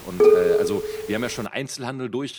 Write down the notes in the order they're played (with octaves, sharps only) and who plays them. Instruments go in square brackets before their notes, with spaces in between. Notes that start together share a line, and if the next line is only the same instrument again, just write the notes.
[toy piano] G#4 A4